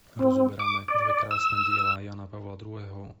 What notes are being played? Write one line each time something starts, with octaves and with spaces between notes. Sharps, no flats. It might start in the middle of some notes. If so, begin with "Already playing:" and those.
C4
D6
D5
E6